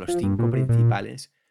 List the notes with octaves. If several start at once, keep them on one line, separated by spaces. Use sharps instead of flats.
F3
G2
A#2
C3
A#2